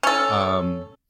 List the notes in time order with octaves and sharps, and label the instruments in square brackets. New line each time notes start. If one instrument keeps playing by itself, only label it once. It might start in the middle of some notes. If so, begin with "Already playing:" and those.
[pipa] C#4 A4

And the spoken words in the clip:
Um,